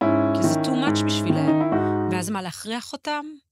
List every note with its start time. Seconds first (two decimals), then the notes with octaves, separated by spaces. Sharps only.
0.01 G#2 C#4 E4
0.44 D#3
0.87 G#2
1.30 D#3
1.35 C#4
1.48 D#4
1.60 E4
1.72 G#2 D#4 F#4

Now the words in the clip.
כי זה too much בשבילם. ואז מה, להכריח אותם?